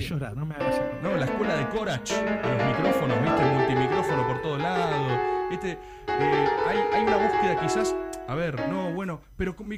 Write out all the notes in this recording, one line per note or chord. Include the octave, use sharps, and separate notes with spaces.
C4 D4
C4
B3 C#4
A3 B3
G#3 A#3
G3 A3
G#3
G3 A3
G#3 A#3
C#4
A#3 C4
A3 B3
D4 E4
G#4
G4 A4
G4 A4
F#4 G#4
G4 A4
A4 B4
G#4 A#4
G4 A4
G4 A4
F#4 G#4
F#4 G#4
G#4 A#4
G4 A4
G#4 A#4
A4 B4
G#4 A#4
G#4 A#4
G4 A4
F#4 G#4
F#4 G#4
E4 F#4
C#4 D#4